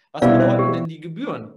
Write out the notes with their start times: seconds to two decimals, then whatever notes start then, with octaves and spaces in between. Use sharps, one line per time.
0.21 B2 G3 C4 E4 D5 F5
0.40 C5 E5
0.59 G4